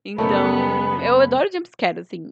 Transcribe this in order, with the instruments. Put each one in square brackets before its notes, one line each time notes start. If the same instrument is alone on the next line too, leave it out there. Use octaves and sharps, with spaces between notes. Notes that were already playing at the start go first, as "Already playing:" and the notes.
[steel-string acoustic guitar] F#2 C#3 [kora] A3 D#4 [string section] B3 [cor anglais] B4